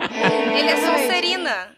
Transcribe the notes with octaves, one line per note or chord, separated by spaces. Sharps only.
A3 B3 D4 A#4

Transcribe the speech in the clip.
Ele é. Sonserina.